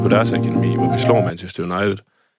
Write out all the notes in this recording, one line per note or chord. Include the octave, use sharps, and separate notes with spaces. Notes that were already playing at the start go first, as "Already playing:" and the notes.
Already playing: A#2 G3
A#2
A#2
A#2
C3 G5
F5
C3 D#5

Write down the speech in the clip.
på deres akademi, hvor vi slår Manchester United.